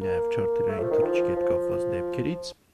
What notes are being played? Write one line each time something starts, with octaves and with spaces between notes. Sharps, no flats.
A#3
A3
F3
D#3
F3
F3